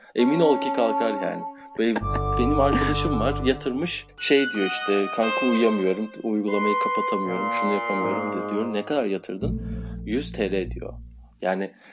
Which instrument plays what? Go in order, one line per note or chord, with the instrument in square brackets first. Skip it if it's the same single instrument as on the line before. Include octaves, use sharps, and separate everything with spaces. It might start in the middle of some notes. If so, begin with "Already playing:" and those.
[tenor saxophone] C#4 [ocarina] A5
[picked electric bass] G1 [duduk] D3 [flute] D6
[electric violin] F#6
D#5 F#5
D#6
C5
[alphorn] B4 [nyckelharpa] C6
[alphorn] A#2 [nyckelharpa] C6
[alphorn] G#2
[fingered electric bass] A#1 A#2 A3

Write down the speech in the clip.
Emin ol ki kalkar yani. Benim, benim arkadaşım var yatırmış şey diyor işte kanka uyuyamıyorum uygulamayı kapatamıyorum şunu yapamıyorum de diyorum ne kadar yatırdın 100 TL diyor. Yani